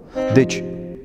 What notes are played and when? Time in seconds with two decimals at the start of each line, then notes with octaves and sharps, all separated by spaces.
0.15 C4 D#4
0.33 F3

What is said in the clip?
Deci,